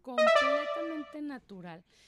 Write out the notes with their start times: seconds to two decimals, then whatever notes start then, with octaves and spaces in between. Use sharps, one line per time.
0.18 D#5
0.27 E5
0.35 D5